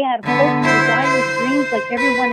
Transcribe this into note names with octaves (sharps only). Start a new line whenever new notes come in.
D3 B3
E4 C5
C5
B4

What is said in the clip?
had hopes, desires, dreams like everyone